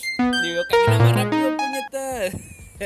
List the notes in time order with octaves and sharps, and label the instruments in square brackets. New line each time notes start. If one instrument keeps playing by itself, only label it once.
[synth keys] C7
B3
G6
A#4
A2
A#2
G#3
D#4
G#5
G#5